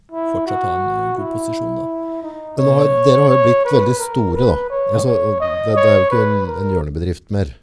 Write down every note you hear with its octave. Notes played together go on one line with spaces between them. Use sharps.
E4
F#4
E4
D#4
C#5
C#5
B4
A#4
B4
C#5
C#5
D#5
C#5
B4
A#4